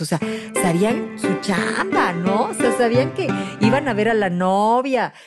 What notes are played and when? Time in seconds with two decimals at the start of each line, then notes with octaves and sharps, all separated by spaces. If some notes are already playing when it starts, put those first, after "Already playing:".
0.22 A3
0.56 D4 G4 C5
0.91 A3
1.24 D4 G4 C5
1.58 A3
1.92 D4 G4 C5
2.26 A3
2.60 D4 G4 C5
2.94 C3
3.29 G3 D4
3.63 C3